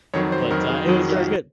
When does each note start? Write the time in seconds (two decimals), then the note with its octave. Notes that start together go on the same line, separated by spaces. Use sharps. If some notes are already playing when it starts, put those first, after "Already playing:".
0.14 F2 D#3 F#3 C#5
0.32 C5
0.51 F2 D#3 F#3 A#4
0.69 G#4
0.87 F2 D#3 F#3